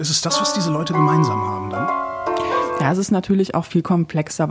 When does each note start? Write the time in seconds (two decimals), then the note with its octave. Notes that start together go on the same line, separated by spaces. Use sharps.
0.30 C#4 D4
0.93 F#4 B5 C6
1.73 C#4 F5
1.88 E5 F5 C6
2.26 A3 D#4 F4
2.50 B4 C5 C#6 D6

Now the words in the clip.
Ist es das, was diese Leute gemeinsam haben dann? Ja, es ist natürlich auch viel komplexer.